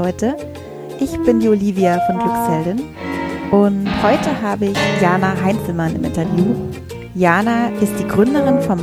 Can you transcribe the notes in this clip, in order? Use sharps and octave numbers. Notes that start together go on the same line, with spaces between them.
D4
D2
E4
F5
A#3
F2 F#3 C#4 E4 A#4
F2 G#2
D3 F#3 G#3 D4
E2 G2 D#4
G#1 D2 B2 G3 G#3 F#4
G#3 D4
G2 E3 A3 C#4